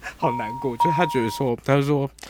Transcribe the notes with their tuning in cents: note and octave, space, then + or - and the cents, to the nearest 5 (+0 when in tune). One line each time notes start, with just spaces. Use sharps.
A#5 +15
A#5 +25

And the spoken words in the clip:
好难过，就他觉得说，他就说，